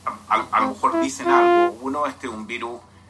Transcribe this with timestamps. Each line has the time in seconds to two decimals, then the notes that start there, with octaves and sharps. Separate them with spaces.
0.59 C4
0.92 E4
1.26 F4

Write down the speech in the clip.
a, lo mejor dicen algo. Uno, este es un virus